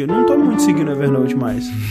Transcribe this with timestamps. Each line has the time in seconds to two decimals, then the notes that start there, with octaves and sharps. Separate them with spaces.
0.09 F4 A4
0.30 D4
0.42 F#3
0.53 D4
0.74 C#4 G#4
1.07 B3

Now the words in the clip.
Eu não tô muito seguindo o Evernote mais.